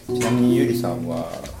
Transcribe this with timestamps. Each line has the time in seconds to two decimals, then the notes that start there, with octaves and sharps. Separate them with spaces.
0.08 B2 F#4
0.35 B2
0.49 F4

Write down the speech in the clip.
ちなみにゆりさんは